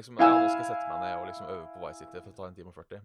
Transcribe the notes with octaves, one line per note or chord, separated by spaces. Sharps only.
E4 F5 G#5 E6